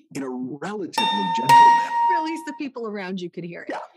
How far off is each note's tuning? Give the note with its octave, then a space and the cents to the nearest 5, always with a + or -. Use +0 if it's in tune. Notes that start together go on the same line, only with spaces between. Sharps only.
A#5 -40
A#5 +10